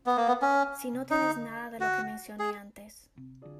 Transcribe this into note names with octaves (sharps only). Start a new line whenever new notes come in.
B3
A#3
B3
C#4
D#4
F#4
G#4